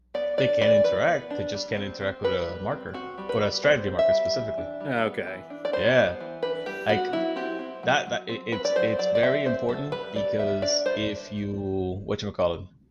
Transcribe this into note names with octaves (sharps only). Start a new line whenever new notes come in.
B3 D5
D4 D5
E3 D5
E3 B4
B3
D4
G3
C4
C4
G3 B4
G3
C4
C4 F#4
G3
B4
G3
C4 C5
C4
E5
G3
E3
D4
G3
B3
E3
D4
D5
G3 C5
B3
E3
D4 B4
G3 G4
B3 F#4
F#3 E4
C4 G4
C4
F#3
F#3
C4
C4 B4
D5
F#3 C5
F#3 D5
D5
C4 E5
C4 C5
F#3 A4
G3 B4
G3 D5
B3 E5
D4 D5
G3 C5